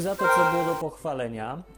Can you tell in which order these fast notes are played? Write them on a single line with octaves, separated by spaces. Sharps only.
C5 A#4 G5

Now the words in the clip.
za to, co było do pochwalenia